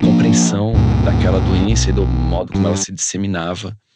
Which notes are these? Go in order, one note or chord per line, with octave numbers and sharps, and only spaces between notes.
F3 A#3 D4
C#2 G2 A#2
B1
G2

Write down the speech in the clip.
compreensão daquela doença e do modo como ela se disseminava